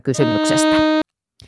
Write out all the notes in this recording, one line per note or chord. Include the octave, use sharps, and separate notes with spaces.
D#4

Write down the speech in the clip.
kysymyksestä.